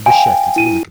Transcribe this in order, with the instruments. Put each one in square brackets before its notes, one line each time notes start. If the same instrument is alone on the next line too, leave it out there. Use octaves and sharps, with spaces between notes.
[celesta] F5 G5 [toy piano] G#5
[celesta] E4 D#7